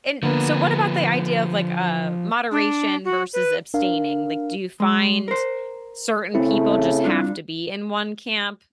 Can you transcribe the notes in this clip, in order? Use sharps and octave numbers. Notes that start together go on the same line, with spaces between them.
D3 F3 A#3 B3 B4
D4
F#4
B4
D4 A#4 F5
G#3
A#4 C5
C#3 A3 C4 E4
G3 D4 F4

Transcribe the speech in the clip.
And so what about the idea of like uh moderation versus abstaining? Like do you find certain people just have to be in one camp?